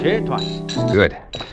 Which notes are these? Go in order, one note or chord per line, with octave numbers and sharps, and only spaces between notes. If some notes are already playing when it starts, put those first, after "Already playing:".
Already playing: E3 G3 D4 F#4
B2 A3 E4